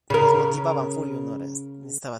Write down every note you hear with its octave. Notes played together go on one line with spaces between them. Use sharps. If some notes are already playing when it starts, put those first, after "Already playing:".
C#3 A#4